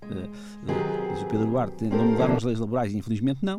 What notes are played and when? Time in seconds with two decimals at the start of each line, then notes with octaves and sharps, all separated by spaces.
0.02 G#3
0.68 D#3 F#3 C4 G4 G#4 B4
1.91 A#3 C4 G4 A4 A#4
2.18 D3 E3 F3 A#3 B3 D4